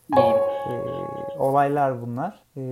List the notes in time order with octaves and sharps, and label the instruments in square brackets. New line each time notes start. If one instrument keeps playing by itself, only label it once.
[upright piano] C#5 G#5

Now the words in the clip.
Doğru. olaylar bunlar.